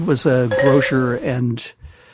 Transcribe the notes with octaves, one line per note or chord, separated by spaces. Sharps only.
C5
C#5
C5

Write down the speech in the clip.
was a grocer and